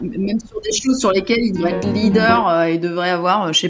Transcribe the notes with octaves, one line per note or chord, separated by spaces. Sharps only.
G3 D#4
F3 F4 F#4 A#4 B4 C#5
G#2 C#3 G3 G#3 A#3
G3 A#3
F3 F#3 D4
F4 F#4 A4 B4 C5 D5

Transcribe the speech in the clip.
Même sur des choses sur lesquelles il devrait être leader, il devrait avoir, je sais